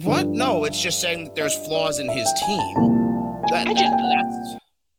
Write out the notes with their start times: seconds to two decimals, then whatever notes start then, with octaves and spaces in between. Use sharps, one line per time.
0.06 G2 D3 F3
0.40 E5
1.41 D#5
1.75 D5
2.08 E5
2.26 G5
2.42 G#5
2.59 A5
2.76 C2 A#2 F3 A5
3.43 G#5
3.77 G5
3.84 G#5
3.92 G5
4.04 F#5
4.10 G5